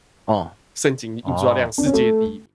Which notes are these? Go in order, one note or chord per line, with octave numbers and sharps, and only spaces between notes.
D4
C#4
A3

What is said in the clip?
哦，圣经印刷量世界第一名。